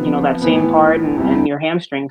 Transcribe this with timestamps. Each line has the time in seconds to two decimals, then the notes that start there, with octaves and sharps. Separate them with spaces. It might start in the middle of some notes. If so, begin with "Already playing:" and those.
Already playing: C3 F3 B3
0.42 A2 E3 B3
1.17 E2 C3 G3